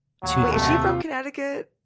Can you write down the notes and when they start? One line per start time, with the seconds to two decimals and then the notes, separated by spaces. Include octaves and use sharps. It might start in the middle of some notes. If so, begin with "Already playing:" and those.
0.23 D#2 F#3
0.37 D#2
0.51 C3 A3
0.67 C3
0.82 F4